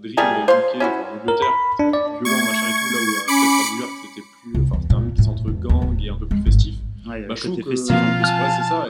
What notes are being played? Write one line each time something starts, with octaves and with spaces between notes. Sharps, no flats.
G3 A3 G#4 A#4
C5 F5 C6
C#4 E4 F#4
A#4
B5
D4
D5
A3 C#6 G#6
C#4 B5 D6 C#7
C2
E2
A#2
A2
E1
D#2
D1
G#3
G#1
B2 F3 A#3 C4 F4 F5
G#5 A5 F6